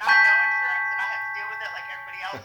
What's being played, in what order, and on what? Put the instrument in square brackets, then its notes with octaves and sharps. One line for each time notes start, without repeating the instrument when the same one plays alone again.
[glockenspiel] G#5 A5 C#6 G6 B6